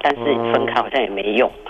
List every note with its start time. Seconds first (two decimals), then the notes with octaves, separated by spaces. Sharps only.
0.17 A#2